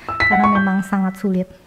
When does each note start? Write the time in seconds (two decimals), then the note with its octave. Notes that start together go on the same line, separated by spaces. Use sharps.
0.09 E6
0.20 B6
0.32 F#5
0.44 C#6
0.55 G6